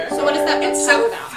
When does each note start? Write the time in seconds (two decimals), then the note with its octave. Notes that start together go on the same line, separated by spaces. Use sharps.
0.11 D4 G4